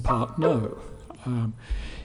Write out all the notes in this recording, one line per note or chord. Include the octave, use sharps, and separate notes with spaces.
D#5 E5 A#5 C#6 D#6 E6
A4 A#4 C5 D5 A#5